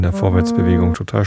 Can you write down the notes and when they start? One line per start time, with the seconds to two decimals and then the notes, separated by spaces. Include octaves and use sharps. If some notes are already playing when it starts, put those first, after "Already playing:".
0.10 G3
0.30 A#3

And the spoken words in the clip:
der Vorwärtsbewegung total